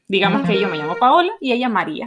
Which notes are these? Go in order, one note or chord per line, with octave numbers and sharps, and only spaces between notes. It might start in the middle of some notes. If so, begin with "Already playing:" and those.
F3
C#4
F3
A#4